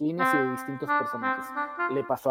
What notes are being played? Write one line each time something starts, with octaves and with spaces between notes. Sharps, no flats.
C4
D4
C4
D4
F4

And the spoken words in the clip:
líneas y de distintos personajes. Le pasó